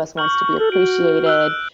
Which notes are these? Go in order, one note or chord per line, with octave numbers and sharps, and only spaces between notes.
C#6 F6 G6 F#7
A4
F#4 D7
E6 F#6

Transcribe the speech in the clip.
us wants to be appreciated.